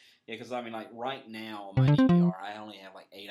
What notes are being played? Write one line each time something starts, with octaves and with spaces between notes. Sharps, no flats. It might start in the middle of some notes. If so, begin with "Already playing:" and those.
C3
D3
C4
F3